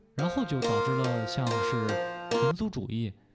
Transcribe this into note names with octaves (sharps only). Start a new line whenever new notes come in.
F3
A#3 F4
F3
A#3 F4
F3
A#3 F4